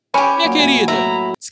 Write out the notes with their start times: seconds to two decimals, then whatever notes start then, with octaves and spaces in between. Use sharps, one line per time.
0.14 C#4 G4 G#5 B5
0.44 A#2 F#3 G#5
0.59 A2 G#5
0.88 F#3 E4 A#5